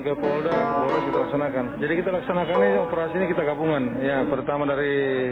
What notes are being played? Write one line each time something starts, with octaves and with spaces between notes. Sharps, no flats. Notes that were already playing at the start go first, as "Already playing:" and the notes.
F#3 A3 D#4
C#3 A#3 C#4 A4 F5
E3 C#5 A#5 B5
B4
B4 F#5 G#5 D6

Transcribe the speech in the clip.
ke Polda, Polres kita laksanakan. Jadi kita laksanakan ini operasi ini kita gabungan ya, pertama dari